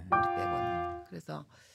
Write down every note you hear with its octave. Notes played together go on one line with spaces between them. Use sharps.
F4 G5 D6 G6